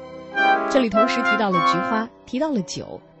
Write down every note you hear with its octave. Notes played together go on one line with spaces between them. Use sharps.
G#3 C#4 E4 G4 G5
C4 F4 E5
F5
C4 F4 C#6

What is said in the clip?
这里同时提到了菊花，提到了酒。